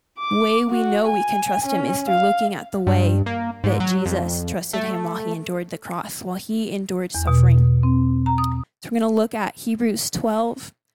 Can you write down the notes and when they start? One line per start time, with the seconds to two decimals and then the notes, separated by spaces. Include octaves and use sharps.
0.19 D6
0.70 F#4
1.07 G#5
1.67 C#4
2.07 F5
2.87 G2
3.26 A#3
3.64 G#2
3.80 F#3
4.06 F2
4.73 A3
7.15 E2
7.27 B2
7.83 C4
8.26 A#5
8.38 D#6